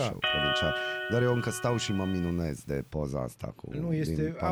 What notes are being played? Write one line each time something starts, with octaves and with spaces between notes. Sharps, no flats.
F#4 D#5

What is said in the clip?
show Provincial. Dar eu încă stau și mă minunez de poza asta cu Nu din este Parlamentul